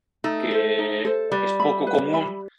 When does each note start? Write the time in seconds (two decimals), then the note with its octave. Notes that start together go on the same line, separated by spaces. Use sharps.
0.24 A3 D#4
0.51 A4 C5
0.79 D#4
1.05 A4 C5
1.32 G3 B4
1.60 E5 B5
1.87 B4
2.13 E5 B5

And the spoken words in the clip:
que es poco común